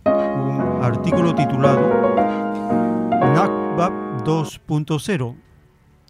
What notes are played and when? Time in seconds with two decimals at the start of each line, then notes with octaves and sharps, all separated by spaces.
0.06 G#3 C#4 F4 D#5
0.58 F#2 C#3 G#3 B3 F#4
1.12 A#2 G#3 C#4 C#5
1.38 F5
1.63 A#2 G#3 B3 F#4 C#5
1.77 B4
1.91 A#4
2.03 C#5
2.17 G#3 D#4 A#4 F5
2.69 A#2 F#3 A#3 D#4
3.12 F5
3.21 G#3 D#4 F#4 A#4 C#5 F#5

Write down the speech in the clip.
un artículo titulado Nakba 2.0